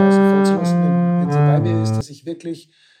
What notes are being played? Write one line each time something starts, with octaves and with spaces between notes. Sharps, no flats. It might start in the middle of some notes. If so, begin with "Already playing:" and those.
Already playing: G3
F3
D3
A2